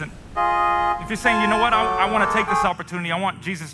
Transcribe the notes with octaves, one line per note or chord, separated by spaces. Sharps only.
F4 G#4 D#5
F4 G#5 A5
F#3 A3 A4 D6
G#3 A#3 A4
A3 G#4 G5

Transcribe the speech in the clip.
And if you're saying, you know what, I, I wanna take this opportunity, I want Jesus